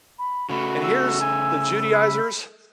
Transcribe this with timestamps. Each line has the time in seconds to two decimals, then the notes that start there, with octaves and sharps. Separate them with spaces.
0.18 B5
0.50 C#3 A3 F#4 B5
0.82 E6
1.21 G#5
1.94 B5